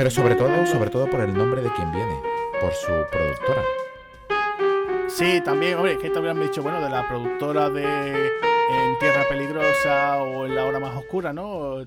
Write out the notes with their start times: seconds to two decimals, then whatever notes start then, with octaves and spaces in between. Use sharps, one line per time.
0.17 F#4
0.47 F4
1.06 F#4
1.35 G4
1.65 G#4
1.95 A#4
2.24 A#4
2.53 C#5
2.83 D5
3.12 C#5
3.41 C5
4.30 G#4
4.59 G4
4.88 F#4
5.19 F4
5.48 G4
5.77 G4
6.07 G4
6.36 G4
6.65 G#4
6.94 G#4
7.24 F#4
7.54 G4
7.84 G#4
8.14 A4
8.43 A#4
8.73 A#4
9.01 C#5
9.60 C#5
10.49 A4